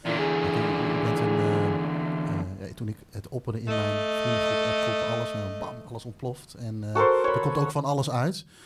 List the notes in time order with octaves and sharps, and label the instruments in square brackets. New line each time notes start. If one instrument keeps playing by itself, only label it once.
[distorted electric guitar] E2 D3 [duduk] A#2
[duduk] G#4
[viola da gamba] A3 D#5
[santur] F#4 A4 A#4 C5
C#5 B5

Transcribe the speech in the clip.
ja, kijk, u, u bent een... eh, ja, toen ik het opperde in mijn vriendengroep, appgroep, alles, nou, bam, alles ontploft. En eh, er komt ook van alles uit.